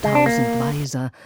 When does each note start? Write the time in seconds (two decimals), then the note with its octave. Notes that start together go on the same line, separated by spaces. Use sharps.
0.04 G#3
0.15 D4
0.26 A#3